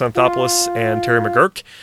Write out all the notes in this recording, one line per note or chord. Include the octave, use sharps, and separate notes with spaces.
F4